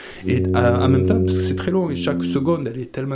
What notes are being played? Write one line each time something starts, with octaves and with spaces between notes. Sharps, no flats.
F#2
F2